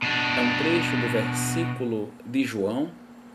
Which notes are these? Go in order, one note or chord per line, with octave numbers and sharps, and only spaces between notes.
B2 D4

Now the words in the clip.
É um trecho do versículo de João,